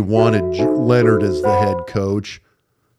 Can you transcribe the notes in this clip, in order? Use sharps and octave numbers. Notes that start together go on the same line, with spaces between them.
F#4 A4 E5
D#4 F#4 A4 C5 E5
D#4 F#4 A4 C5 E5
C5 F#5 B5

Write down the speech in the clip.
wanted Leonhard as the head coach